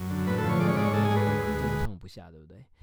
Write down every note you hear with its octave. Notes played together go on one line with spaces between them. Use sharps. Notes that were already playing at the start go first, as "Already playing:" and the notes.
Already playing: F#2
D3
A2 B4
A4
F3
C#5
G#3 D5
C#5
G#2 D5
C#5
G#3 A4
G#4
G#3
B4
D2
G#3
G#3